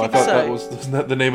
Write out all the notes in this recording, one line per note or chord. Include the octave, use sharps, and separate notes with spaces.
C#4 G4 A4 F#5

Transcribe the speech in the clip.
I thought so. that was that the name